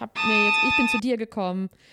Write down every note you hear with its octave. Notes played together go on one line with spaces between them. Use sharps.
A5 D#6